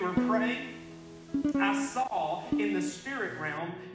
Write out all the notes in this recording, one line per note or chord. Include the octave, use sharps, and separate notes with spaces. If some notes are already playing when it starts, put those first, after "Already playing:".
B3
C#4
D4
C#4
D4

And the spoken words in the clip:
were praying, I saw in the spirit realm,